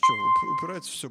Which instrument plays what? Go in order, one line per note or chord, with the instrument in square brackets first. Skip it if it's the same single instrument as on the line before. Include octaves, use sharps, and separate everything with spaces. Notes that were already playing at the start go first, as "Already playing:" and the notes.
[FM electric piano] C6